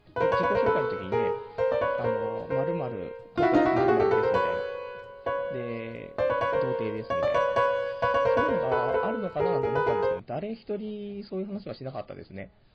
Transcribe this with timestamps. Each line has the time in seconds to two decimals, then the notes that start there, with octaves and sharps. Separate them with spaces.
0.16 B4
0.20 A#4 C5
0.32 B4 C#5
0.43 B4 C#5
0.55 A#4 C5
0.66 A4 B4
1.12 G#4 A#4
1.58 A#4 C5
1.72 D5
1.81 B4 C#5
2.04 A#4 C5
2.50 A#4 C5
3.37 F4
3.42 E4 F#4
3.53 D#4 F4
3.65 E4 F#4
3.76 F4 G4
3.88 F#4 G#4
4.00 G4 A4
4.11 A4 B4
4.23 A#4 C5
4.34 B4 C#5
5.26 B4 C#5
6.18 C5 D5
6.30 B4 C#5
6.41 B4 C#5
6.53 A#4 C5
7.10 C#5
7.23 D5
7.34 B4 C#5
7.56 B4 C#5
8.02 B4 C#5
8.14 B4 C#5
8.25 A#4 C5
8.37 B4 C#5
8.48 A#4 C5
8.71 A4 B4
8.89 C5
8.94 A4 B4
9.40 G#4 A#4
9.63 G#4 A#4
9.75 B4
9.86 G#4 A#4
10.03 C5